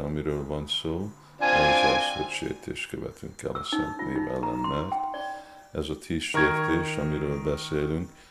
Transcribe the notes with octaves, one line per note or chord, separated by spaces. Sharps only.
C4 D4 F4 G#5
E6
D#4
F4
D#4
A#5
C6
G5
D5
D#3 A#4 C#6 G#6